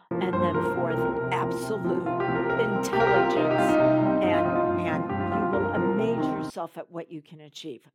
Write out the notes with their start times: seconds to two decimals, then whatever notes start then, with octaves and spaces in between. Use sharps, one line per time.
0.11 F3 A#3
0.33 G2 C5
0.54 F3 A#3 A#4
0.75 C3
0.90 A#4
0.97 F3 C4
1.05 A#4
1.19 C3
1.41 F3 C4
1.62 C3
1.84 F3 C4
2.06 C3 F4
2.20 G4
2.28 F3 C4
2.35 A#4
2.50 C3 A#4
2.71 G3 C4
2.93 C3 G4
3.00 A#4
3.07 G4
3.14 G3 C4 F4
3.36 C3 D#4
3.51 G4
3.58 G3 C4 F4
3.69 D#4
3.79 C3
4.01 G3 C4
4.23 G2 D#4
4.34 F4
4.45 F3 C4 D#4
4.55 F4
4.66 G2
4.88 F3 C4
5.09 G2 G4
5.20 F4
5.31 F3 C4 F4
5.42 F4
5.53 G2 A#4
5.74 F3 C4 A#4
5.97 C3
6.18 D#3 C4